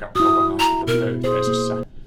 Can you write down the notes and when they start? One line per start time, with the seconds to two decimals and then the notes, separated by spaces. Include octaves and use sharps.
0.15 E4 F#4 D#6
0.59 A#5
0.87 B2 A#4
1.24 G#4 C5
1.47 A#3